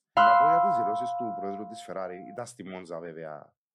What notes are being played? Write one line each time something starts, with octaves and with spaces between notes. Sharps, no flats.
F5 B5 C6 E6 F#6